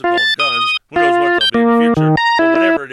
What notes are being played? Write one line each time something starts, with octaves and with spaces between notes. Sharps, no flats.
F4
A6
D#6
F4
G6
A#3
D#3
A#5
E4
E4